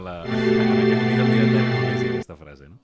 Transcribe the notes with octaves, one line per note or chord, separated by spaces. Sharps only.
B2 A3 F#4 G4 A6 C7